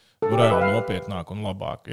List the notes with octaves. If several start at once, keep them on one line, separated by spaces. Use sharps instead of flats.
A4
G4
E5
B4
F5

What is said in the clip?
nu, reāli nopietnāka un labāka.